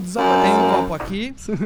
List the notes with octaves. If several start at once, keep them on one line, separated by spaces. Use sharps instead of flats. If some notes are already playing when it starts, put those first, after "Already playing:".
F#2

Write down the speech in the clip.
desapareceu. Tem um copo aqui.